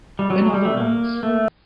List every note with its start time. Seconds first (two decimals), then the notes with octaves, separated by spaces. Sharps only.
0.19 G3
0.30 F#3
0.42 F#3
0.53 G3
0.65 A3
0.77 A#3
1.23 A3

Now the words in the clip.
In other words,